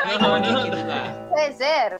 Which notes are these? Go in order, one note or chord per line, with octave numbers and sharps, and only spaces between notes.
A1 B4 G5 F7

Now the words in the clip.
Ay, No, ¿por qué no, hay que no. dudar? Puede ser,